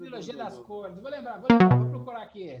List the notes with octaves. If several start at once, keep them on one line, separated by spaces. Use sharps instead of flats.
A#3
F#3
B2